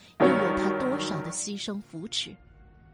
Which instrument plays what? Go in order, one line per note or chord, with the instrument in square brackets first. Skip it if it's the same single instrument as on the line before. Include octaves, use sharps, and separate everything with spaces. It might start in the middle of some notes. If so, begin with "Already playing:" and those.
[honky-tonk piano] G2 D#3 F#3 C#5